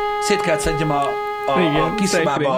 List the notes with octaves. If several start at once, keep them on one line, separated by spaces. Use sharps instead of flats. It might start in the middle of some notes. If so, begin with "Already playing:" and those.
Already playing: G#4
G#4
G#4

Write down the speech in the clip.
szét kellett szedjem a, a, Igen, a kis szobába szekrény.